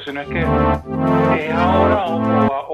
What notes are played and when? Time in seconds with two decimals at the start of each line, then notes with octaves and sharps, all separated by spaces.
0.25 D#2 D3 A3 C4 G4
0.56 A4
0.85 F2 D#3 A3 C4 G4
1.15 A4
1.45 F2 D3 A3 C4 A#4
2.04 A2 A3 C4 G4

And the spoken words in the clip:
sino es que es ahora o, o-